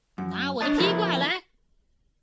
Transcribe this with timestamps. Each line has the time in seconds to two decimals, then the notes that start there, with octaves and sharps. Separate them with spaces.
0.18 F#2
0.61 D4 C#5 D#5 A5
0.78 F3 B3 D#4 E4 A4 A#4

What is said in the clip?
：“拿我的披挂来！”